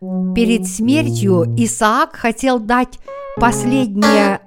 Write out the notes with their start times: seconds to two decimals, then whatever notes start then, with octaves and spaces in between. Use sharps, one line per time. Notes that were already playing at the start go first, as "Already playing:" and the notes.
0.01 F#3
0.84 A#2
3.08 C#5
3.37 C3 G#3 G#4
4.03 C#4 D4 A#4